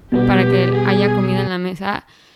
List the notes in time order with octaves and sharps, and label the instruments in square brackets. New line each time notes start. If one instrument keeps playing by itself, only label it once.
[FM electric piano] B2 G3 B3 [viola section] G4
[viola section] G#4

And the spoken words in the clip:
para que haya comida en la mesa.